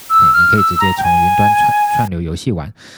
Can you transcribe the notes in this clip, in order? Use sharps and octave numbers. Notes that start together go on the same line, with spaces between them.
E6
F6
E6
A#5
G5
G#5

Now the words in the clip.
哎，你可以直接从云端串串流游戏玩。